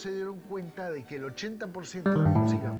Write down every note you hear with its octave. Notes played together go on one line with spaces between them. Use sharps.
G3
D#3
G2
A2